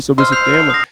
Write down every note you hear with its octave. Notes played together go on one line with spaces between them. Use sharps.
C5 D#5 C6 E6 F6
G6 C7 F7
D3 C7
D#6 A#6